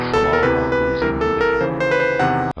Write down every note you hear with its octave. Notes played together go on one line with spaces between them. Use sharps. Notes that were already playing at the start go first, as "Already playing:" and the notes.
Already playing: E2 B2
A4
A4
A#4
E2 C3 E3 B4
B4
C2 C3 E3 A#4
A4
A#4
D#2 C#3 E3 C5
C5
B4
C5
E2 C3 D#3 F#5